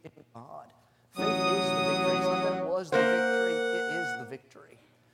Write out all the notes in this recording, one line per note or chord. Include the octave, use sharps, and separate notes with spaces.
A1 F#3 D#6
A#3 A#4 C5 F#5